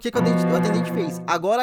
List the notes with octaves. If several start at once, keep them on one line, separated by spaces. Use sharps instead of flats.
B2 F3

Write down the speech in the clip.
que, que o, atendente, o, atendente, fez. Agora